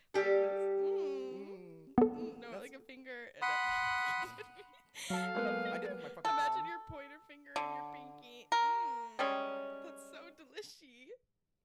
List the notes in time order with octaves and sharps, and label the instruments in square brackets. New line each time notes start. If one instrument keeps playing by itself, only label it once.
[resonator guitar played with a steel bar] G3 G4 A4
[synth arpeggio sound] B3 A4
[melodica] F#5 B5 C6 D#6
[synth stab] F#3 A4 [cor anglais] F5
[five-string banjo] G#3 A#3 B3
[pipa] A4
D3
A#4
G3 G#3 C#4